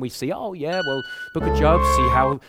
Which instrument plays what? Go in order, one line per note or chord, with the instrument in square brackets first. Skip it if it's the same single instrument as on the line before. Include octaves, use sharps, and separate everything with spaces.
[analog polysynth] F#6
[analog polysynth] C#2 [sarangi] A4
[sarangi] C5 [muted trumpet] C#6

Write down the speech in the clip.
we see, oh, yeah, well, book of Job, see how